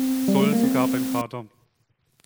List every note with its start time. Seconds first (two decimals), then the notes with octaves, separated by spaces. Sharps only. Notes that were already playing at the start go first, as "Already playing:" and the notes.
Already playing: C4
0.28 G3
0.41 A3
0.53 A#3
0.64 C4